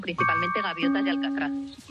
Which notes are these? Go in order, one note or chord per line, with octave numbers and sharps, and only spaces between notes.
C#6 D6 G6 C#7
C#4